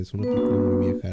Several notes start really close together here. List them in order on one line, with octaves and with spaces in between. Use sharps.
B3 B4 A#3 D4 F#4